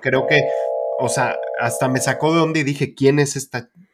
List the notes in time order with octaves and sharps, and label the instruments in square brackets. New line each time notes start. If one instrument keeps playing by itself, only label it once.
[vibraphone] A#4 C5 D5 E5 F5 G#5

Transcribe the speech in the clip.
creo que, o sea, hasta me sacó de onda y dije, ¿quién es esta